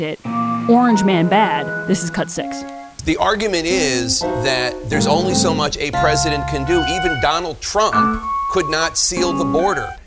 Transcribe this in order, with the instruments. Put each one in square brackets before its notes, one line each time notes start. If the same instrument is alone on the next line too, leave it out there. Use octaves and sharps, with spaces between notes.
[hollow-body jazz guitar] A#2 [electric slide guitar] E3 F3 C4 [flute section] F5 D6
[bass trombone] G#3 [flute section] B4 F#6 [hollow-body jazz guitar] A#5
[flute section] C#4 F5
[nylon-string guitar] C4
D#4 F#4 C5 E5 F5 A5
A2 D3 D#3 G3 F4
G2 C#3 F3 A3 C4
[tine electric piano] C#2 A5 B6 [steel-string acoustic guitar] F4
[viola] F#5
[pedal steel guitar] A3 B3 E4 D6 F#6
C#6
G3 B3 C#4 G#4
F#5 G5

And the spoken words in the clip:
it, Orange Man Bad. This is cut six. The argument is that there's only so much a president can do. Even Donald Trump could not seal the border.